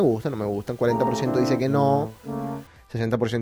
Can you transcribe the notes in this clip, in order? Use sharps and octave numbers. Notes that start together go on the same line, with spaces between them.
A1 C#3 A3 G4 A#5
D3 A#3 C4 D4 E4
A2
C#3 A3 A#3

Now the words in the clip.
gusta, no me gustan, 40% dice que no, 60%